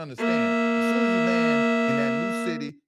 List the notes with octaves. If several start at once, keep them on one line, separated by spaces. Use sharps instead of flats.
A#3 E5